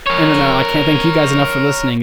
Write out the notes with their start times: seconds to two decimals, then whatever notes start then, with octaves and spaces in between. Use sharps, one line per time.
0.06 A#4 C#5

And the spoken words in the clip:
and uh, I can't thank you guys enough for listening.